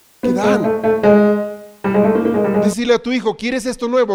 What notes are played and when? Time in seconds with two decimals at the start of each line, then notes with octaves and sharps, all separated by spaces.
0.23 B3
0.43 G#3
0.64 A3
0.84 A3
1.03 G#3
1.84 G3
1.94 G#3
2.04 A3
2.15 A#3
2.25 A#3
2.34 G#3
2.44 G3
2.54 G#3